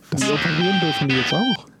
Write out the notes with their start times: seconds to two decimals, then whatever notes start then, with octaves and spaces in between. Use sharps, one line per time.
0.22 G#3
0.37 D#2
0.61 A2 G5
1.10 D#2 B3
1.31 G5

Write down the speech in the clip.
Die operieren dürfen die jetzt auch.